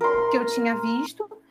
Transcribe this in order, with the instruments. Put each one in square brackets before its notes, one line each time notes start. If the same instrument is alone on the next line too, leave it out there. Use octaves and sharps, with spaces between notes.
[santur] A#4 C6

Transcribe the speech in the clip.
que eu tinha visto,